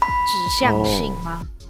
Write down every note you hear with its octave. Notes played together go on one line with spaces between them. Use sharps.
B5